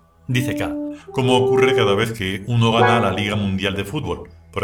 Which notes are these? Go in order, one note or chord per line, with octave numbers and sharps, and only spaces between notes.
D4
G4
F#4 A#4 B4 F#5 G#5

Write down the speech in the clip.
Dice K como ocurre cada vez que uno gana la Liga Mundial de Fútbol, por